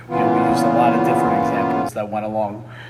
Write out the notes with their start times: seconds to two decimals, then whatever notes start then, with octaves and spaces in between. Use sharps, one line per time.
0.09 A#2 C#3 E3 B3 F4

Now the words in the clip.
you know, we used a lot of different examples that went along,